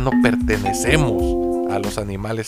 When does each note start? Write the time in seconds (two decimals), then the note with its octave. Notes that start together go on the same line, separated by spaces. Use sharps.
0.12 B3
0.66 C4 F4 G5